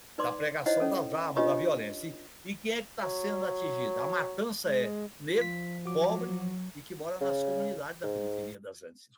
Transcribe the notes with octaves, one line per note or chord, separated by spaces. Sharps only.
D#4 B4 D5 C6 D6
D#4 E4 C5 C#5 D#5 F#5
C#4 A4
D4 F4 G4 B4 C#5 D#5
F#3
G#3
F3 F4 B6
F#3 F#4 D6
C#3
G#2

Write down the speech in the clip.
da pregação das armas, da violência. E, quem é que está sendo atingida? A matança é negro, pobre e que mora nas comunidades da periferia das grandes cidades.